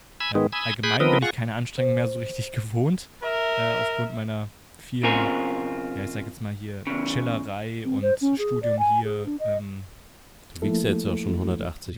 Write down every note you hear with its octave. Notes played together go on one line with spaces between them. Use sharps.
G#5 B5 E6
D#3 G#3 B3
G#5 B5 D#6 E6
G#4 G5 G#5 B5 F#6
F3 B3 C4 A#4 B4 D#5
F4 G#4 F#5 C#6
C5
A#4 E5
B1 C#3 C4 F4 A#4 G#5
E2 C#3
C4
C5
C#4
G#4
D5
G#5
G#4
D4
D#5
F3 A3 A#3 E4 A4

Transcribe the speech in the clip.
Ähm, allgemein bin ich keine Anstrengung mehr so richtig gewohnt, äh, aufgrund meiner vielen, ja, ich sag jetzt mal hier, Chillerei und Studium hier. Ähm, du wiegst ja jetzt auch schon 180.